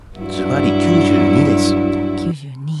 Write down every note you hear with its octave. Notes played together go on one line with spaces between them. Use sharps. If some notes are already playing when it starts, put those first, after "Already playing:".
G2 F#3 E4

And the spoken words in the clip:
ズバリ92です。92。